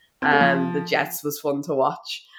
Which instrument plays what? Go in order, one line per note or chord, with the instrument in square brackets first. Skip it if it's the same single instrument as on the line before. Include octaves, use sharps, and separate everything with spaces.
[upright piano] C4
A3
F3